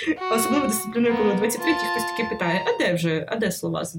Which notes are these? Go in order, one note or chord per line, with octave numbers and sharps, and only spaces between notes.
F#4
A#3 B3
F4 A5
A#5